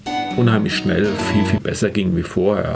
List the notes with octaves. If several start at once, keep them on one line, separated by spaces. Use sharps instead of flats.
A2 B3 D4 F#5
F#3
D#4
D3 A3 A#3 D#4
F#2 F#3 A#3 E4 A5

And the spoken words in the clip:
unheimlich schnell viel, viel besser ging wie vorher.